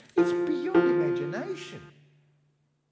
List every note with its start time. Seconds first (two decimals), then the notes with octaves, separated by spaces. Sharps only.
0.18 F3
0.75 F3